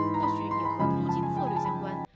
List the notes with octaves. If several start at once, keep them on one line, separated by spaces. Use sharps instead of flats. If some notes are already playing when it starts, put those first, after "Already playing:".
Already playing: G#2 E3 G#3 B5 C6
A#5
B5
C6
B5
F#2 C#3 F3 G#3 B5
A5
G#5
G5
G#5
A5
B5